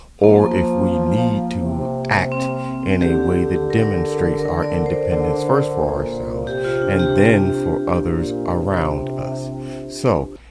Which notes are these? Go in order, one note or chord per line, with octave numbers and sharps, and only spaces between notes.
F3 A#3
C3
C4
D3 G4
A#4
A#4
D5
C5
D3
A#2
C3 G4
F4
D4
G4
A#2
C3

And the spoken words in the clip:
or if we need to act in a way that demonstrates our independence first for ourselves and then for others around us. So,